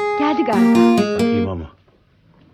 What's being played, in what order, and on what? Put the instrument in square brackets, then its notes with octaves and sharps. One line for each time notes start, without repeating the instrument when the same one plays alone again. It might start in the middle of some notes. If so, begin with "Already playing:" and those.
Already playing: [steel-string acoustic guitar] G#4
[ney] A#3 [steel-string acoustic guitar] G4
[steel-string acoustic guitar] F4
G#3
A#3